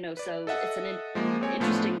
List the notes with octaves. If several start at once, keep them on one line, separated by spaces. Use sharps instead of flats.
B4 D5
A4 D#5 E5 F#5
F3 G#3 A#3
C4 C#5 G#5
A2 F3 A3 B3 D4 F4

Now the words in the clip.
know, so it's an in- interesting